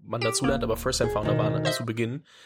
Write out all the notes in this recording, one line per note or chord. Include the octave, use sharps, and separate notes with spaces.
G4
D1 A#3 D#4
G#4
D2 B2 D#3 A3
C5 D#5 E5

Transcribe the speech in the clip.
man dazulernt, aber First-Time-Founder waren zu Beginn,